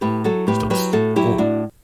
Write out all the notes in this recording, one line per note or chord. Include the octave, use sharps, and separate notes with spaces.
A2 G4 B4
F#3 F#4 A4
A2 G4 B4
F#3 G4 B4
A2 F#4 A4
F#3 E4 G4
A2 D4 F#4